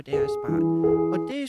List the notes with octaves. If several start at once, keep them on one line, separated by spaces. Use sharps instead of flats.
G#4
E3
G#4